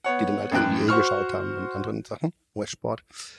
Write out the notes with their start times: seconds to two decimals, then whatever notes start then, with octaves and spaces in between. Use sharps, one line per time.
0.04 B3 C#5 F#5
0.52 A1 F#2 G5 F#6
0.88 F#4 C5 C#6 F6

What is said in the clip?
die dann halt NBA geschaut haben und anderen Sachen, US-Sport.